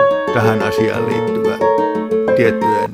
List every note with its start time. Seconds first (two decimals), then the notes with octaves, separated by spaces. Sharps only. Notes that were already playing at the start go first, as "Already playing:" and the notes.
Already playing: C#5
0.11 D#4
0.27 A4
0.44 A4
0.60 A4
0.78 A4
0.94 A#2
1.11 A4
1.27 A3
1.44 A4
1.61 A#4 C#5
1.78 D#4
1.95 A3
2.11 A3
2.28 C4 C5
2.45 A3
2.61 A#4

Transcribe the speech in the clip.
tähän asiaan liittyvä tiettyjen